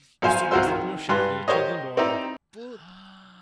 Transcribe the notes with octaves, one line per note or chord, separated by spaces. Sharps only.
B1 F3 C5 F5 G#5
C2 F3 F4 F#4 C5 E6
D#3
G2 G3 B4 C6 F#6
G4 A#4 C5 C#5 D#5
C4 D#4 E4 D5 A#5